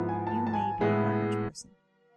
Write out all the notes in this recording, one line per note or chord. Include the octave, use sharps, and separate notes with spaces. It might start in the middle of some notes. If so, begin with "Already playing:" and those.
Already playing: G#2 F3 B3 E4
G#5
A5
A5
G#5
A2 G#3 B3 E4